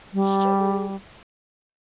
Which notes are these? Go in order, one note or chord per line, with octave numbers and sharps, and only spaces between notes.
G3